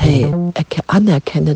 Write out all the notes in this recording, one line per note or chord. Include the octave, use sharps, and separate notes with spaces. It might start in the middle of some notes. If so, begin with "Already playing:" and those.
C3
A#2
D3
F3